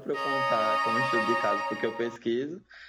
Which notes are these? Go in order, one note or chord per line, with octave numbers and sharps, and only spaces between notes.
C#4 D#5 A#5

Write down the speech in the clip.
para eu contar como estudo de caso, porque eu pesquiso,